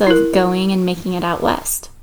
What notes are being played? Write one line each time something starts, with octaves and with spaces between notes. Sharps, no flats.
E4 A#4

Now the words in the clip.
of going and making it out west.